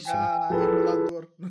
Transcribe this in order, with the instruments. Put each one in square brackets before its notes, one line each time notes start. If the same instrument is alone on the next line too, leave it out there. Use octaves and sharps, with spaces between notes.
[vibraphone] G5 G#5
[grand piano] F3 A4 B4 [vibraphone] E4 G#4